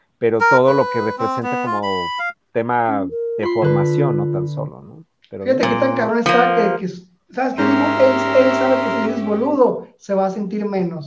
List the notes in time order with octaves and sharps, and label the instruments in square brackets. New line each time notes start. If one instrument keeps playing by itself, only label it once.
[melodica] A#4
B4
C4
B3
F4
B5
F5
[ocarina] C#4
A#4
[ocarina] F4 [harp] B5 C6
[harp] D3 B4
[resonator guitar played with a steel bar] A#2
F3 A#3
[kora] G#2 C5 [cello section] C#4 G4 [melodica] A#4 A#5 C6 [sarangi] E5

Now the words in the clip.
pero todo lo que representa como tema de formación, no tan solo, ¿no? Fíjate qué tan cabrón estaba que, ¿sabes qué, Divo? Él, él sabe que si le dices boludo, se va a sentir menos.